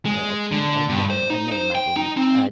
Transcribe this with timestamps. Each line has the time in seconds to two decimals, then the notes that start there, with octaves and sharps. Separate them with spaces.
0.06 G#3
0.52 D3
0.89 G2
1.10 C5
1.30 D#4
1.52 C5
1.75 G5
1.96 D#4
2.17 C4